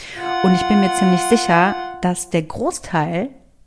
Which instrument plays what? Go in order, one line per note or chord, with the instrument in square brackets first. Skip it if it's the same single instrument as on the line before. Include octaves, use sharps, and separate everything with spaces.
[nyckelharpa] F4 F#5